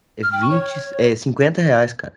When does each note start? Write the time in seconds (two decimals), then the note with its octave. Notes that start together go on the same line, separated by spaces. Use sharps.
0.23 F6
0.32 G5
0.42 C#6
0.51 C#5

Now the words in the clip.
é 20, é 50 reais, cara.